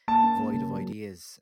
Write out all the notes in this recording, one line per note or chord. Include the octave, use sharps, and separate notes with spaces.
A#3 A5
C#4
A#3
C#3
F#3